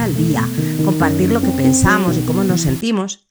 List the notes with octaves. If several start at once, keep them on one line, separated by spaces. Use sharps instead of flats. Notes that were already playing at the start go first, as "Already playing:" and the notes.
Already playing: E1
A3
B2
D#3
D#3
F#2
F#2
C4
C4
F#3
B1
B3
E3